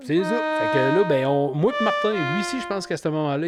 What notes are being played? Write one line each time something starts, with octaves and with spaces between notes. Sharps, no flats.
D#4
D5
F4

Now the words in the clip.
C'est ça. Fait que là, ben, on, moi et Martin, lui ici, je pense qu'à ce moment-là,